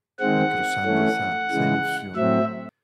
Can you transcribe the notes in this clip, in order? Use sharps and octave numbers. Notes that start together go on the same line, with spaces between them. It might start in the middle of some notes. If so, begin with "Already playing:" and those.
D#3 G#3 C4 F#5
E3 A3 C#4
C#3 E3 G#3
A2 F#3 C4 E5